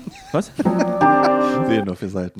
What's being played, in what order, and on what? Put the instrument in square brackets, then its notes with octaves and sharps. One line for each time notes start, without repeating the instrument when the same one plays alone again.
[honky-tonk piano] F3 F#3 C4 [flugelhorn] D5
[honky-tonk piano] D#3 D4 A#5 [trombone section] C4 [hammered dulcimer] G4